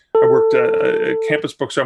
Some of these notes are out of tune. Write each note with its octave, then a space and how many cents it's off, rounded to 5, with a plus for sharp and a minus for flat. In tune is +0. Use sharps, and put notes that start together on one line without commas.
A4 +20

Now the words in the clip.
I worked at a campus bookstore.